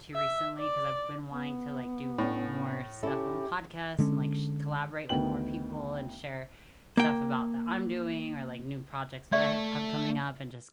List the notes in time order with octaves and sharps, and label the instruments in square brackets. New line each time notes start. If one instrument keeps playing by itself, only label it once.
[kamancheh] E5
D5
[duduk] B3
[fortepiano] A2 [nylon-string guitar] C#4 D4
[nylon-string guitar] C#4 E4 A4 [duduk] G4
[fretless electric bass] D3 G#3 C4 C#4
[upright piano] D2 D#3 B3 G5 F#7
[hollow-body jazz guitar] A#3 G5
[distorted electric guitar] A3 [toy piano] D5 E5 C#6